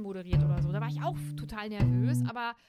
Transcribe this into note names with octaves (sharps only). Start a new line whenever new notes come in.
D3
D3
B2